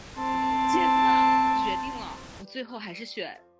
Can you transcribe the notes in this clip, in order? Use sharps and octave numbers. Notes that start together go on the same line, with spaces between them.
C4 A5